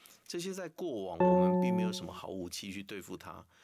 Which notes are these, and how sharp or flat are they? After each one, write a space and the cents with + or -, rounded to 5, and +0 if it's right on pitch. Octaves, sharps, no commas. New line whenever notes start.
F#3 -25 A5 +0